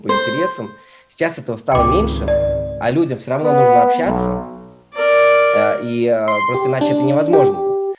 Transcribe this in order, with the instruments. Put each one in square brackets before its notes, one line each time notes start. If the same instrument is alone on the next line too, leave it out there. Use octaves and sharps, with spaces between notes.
[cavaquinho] C5
[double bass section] G#1 C#2 D#3 [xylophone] G5 D6
[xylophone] D5
[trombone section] B3
B1
[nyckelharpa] A#4 D5
[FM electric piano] C6
G4
D4
G4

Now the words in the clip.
по интересам. Сейчас этого стало меньше, а людям все равно нужно общаться, э, и э, просто иначе это невозможно